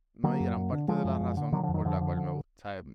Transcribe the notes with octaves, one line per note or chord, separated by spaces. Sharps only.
D3 F#3 A#3
F#2
F#2
D3
D3 F3 G#3
F#2
F#2
D3
D3 D#3 F#3
D3 F3
F2
D#3 F#3
F2 D3 F3
D3
D3